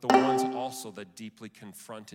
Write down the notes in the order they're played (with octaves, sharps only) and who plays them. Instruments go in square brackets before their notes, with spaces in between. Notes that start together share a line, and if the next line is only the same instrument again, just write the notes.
[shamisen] C4 G4